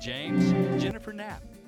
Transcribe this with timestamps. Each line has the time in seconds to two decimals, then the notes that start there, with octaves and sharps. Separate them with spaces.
0.22 C3 F3 F#3 D4 G4